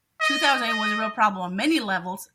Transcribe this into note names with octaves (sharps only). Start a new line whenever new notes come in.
D#5
D#5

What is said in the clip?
2008 was a real problem on many levels.